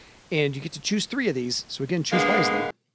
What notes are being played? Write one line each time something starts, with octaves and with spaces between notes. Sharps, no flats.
D3 G#3 A#3 B3 F5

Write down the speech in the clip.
And you get to choose three of these. So again, choose wisely.